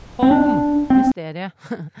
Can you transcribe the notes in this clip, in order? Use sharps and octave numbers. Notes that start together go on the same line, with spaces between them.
C4
D4
C4